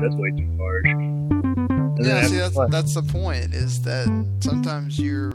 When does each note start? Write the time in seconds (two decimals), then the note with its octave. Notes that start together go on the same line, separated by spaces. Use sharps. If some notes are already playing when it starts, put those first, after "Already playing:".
Already playing: D3
0.38 E2
0.84 D3
1.30 F#2 D4
1.44 C4
1.57 B3
1.70 C4
1.77 D3
2.22 F#2 D4
2.68 D3
3.14 E2
3.60 B2
4.06 G2 A3
4.45 C4
4.52 D3 B3
4.98 G2 D4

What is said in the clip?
that's way too harsh. And yeah, see that's that's the point is that sometimes you're